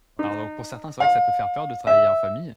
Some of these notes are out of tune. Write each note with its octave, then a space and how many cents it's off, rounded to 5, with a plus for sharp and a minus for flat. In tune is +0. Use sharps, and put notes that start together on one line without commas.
D#4 -25
F5 +35
E5 -10